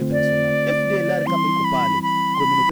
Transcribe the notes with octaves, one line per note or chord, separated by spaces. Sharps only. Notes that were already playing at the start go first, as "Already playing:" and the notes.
Already playing: D3 A3 C4 F4 C5
D5
E3 G3 C4 E4 C6
B5
B5
C6
B5